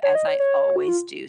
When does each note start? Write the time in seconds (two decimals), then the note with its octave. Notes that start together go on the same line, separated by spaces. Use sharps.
0.03 C#5
0.15 D#5
0.28 C#5
0.40 C#5
0.76 F#4
0.88 F4